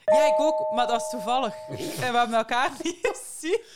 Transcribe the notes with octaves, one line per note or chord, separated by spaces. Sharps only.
D#5 A5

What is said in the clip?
Ja, ik ook. Maar dat is toevallig. en we hebben elkaar niet gezien.